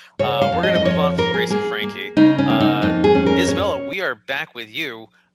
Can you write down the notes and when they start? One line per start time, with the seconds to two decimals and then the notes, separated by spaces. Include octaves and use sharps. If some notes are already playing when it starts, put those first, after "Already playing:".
0.19 C#3 C#5
0.41 F5
0.52 F2
0.63 D#5
0.75 D#5
0.85 F3 C#5
1.18 A#3 A#4
1.34 G#4
1.50 A#3 G#4
1.84 A#3
2.17 C#3 D#4
2.38 C#4
2.50 A#3
2.60 D#4
2.82 F2 D#4
3.04 G#4
3.15 C#4
3.26 A#4
3.48 C#4 C#5